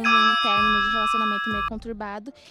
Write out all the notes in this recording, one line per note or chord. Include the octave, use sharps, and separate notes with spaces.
D6 E6 G#6 D#7